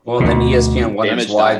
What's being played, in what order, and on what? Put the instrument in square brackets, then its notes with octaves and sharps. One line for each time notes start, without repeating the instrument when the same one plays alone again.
[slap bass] D2 B2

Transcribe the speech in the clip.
Well, like, then ESPN wonders why time.